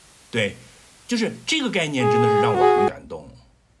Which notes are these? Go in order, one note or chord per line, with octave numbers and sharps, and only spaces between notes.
G#4
F#4 G#4